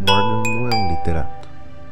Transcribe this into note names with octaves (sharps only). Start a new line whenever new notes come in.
B4 A5 B5
D#7
G5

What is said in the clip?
Morgan não é um literato.